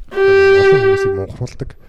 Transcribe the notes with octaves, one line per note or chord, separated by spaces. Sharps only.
G4